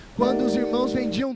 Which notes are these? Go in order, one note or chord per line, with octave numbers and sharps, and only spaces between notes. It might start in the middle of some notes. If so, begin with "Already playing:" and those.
A3 D#4 G4 A#4 D5 F#5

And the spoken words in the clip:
quando os irmãos vendiam